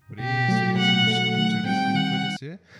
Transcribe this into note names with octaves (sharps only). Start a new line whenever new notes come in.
B2 G4
F#3 A3
B2 F#5
F#3 A3
D#3 F#5
G3 C4 G5
D#3 F#5